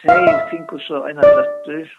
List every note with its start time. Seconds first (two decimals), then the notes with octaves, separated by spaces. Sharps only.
0.08 F5
0.27 E5
1.23 D5